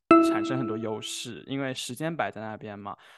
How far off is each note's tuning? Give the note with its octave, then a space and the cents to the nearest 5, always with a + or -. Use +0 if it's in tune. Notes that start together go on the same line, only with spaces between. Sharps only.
E4 +10 E6 +0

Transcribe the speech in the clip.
产生很多优势，因为时间摆在那边嘛。